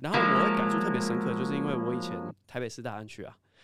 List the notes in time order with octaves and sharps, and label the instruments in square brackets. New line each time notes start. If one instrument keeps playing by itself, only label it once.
[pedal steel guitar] F3 F#3 G#3 A#3 E4